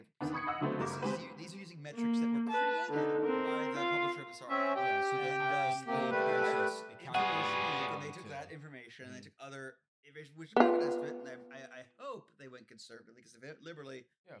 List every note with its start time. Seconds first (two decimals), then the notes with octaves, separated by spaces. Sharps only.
0.21 E2 D#3 B3 D4
0.33 B5 C#6 D#6 G#6 C7 C#7
0.47 D#5 F#5 E6
0.61 D3 F#3 A3 B3 C4
0.78 F#1 G3 A#4 D6
1.02 G#3 C4 G4 B4 C5
1.95 A#3
2.49 B4 A5
2.90 D3 D#4
3.22 C4 A#4
3.77 F4 F5
4.49 C4 C#4 E5
4.76 G4 G5
5.87 C3 A#3 G4
6.11 G3 A3 B4
7.15 G3 B3 F4 F#4 G#4 F#5
10.56 B3 F4